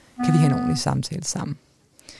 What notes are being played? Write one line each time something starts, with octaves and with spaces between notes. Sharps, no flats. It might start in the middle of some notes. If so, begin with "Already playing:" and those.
B3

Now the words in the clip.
kan vi have en ordentlig samtale sammen?